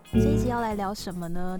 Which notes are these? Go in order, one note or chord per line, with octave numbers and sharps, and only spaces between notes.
A#1 A2 F#3 A3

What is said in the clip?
这一集要来聊什么呢？